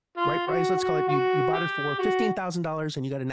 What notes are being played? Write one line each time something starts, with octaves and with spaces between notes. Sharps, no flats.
F4
F#4
F#4
F#4
G4
F#4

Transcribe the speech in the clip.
Right price, let's call it you you bought it for $15,000 and you got an